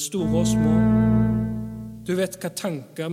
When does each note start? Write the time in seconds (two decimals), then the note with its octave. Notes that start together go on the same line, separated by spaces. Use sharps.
0.18 A#1 A3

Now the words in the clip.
store og små. Du vet hva tanker